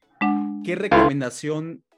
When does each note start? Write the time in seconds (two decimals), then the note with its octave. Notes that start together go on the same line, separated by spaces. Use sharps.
0.21 G#3 D4 F#5
0.91 C#2 E4 F4 A4 B4 F5 C6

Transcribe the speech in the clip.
¿qué recomendación?